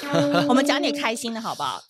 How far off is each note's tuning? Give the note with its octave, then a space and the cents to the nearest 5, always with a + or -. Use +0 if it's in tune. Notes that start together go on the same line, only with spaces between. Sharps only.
D4 -30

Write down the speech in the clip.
我们讲点开心的好不好？